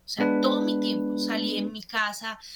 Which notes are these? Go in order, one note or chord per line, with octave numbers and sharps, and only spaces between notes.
G#3 B3 D4 B4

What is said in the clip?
O sea, todo mi tiempo. Salí en mi casa,